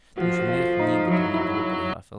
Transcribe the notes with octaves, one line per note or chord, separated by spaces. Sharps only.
F3 F#4
F#4
F4
D#4
F#3 E4
E4